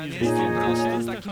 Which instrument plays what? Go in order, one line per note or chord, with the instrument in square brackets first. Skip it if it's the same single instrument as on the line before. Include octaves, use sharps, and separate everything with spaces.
[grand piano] A#2 [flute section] D#4 G#4 C#5 G#5
[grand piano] A#2